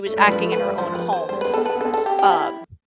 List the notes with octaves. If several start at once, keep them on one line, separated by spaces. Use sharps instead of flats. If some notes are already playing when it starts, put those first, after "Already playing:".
A3
G3
F3 B4
A3
B4
G3
F3 C5
B4
C5
G3 C5
B4
B3
A4
B4
B3
C4 A4
A4
G4
G4
E4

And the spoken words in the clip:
was acting in her own home. Um,